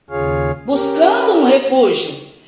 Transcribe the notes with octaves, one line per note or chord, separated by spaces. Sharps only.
D#2 C#3 F4 G#4 C#5 F5
C#4 G4 A#4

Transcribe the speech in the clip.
buscando um refúgio.